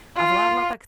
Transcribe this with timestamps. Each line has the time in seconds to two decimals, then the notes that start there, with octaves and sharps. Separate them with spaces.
0.16 F4